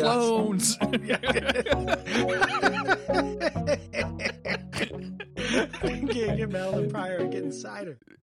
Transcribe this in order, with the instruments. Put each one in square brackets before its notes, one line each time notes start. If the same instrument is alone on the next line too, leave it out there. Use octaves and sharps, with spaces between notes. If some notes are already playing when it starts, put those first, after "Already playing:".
Already playing: [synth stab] F#2 D#3 F#3 A#3
F#2 D#3 F#3 A#3
C#2 C#3 G#3 C#4 F#4
C#2 C#3 G#3 C#4 F#4
C#2 B2 A#3 C#4 F#4
C#2 B2 A#3 C#4 F#4
B1 B2 F#3 C#4 G#4
B1 B2 F#3 C#4 G#4
G#1 F#2 E3 A#3
G#1 F#2 E3 A#3
D#2 C#3 F#3
D#2 C#3 F#3
G#1 G#2 E3 B3
G#1 G#2 E3 B3
C#2 C#3 E3 G#3
C#2 C#3 E3 G#3
B2 A#3 C#4 F#4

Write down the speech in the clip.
clones. get, get Madelyne Pryor and get inside her.